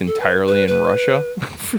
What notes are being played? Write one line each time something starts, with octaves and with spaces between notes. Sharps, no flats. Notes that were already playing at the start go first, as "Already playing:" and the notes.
A4
B4
B4
B4